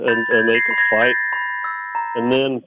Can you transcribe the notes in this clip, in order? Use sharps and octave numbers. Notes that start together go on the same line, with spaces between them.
B5 G6 A6
G#6
G6
A#6 C7
B5
G#6 A#6
G6 A6
B5
E6
A#5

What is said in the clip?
and and they can fight. And then